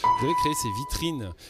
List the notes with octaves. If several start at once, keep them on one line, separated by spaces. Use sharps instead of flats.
B5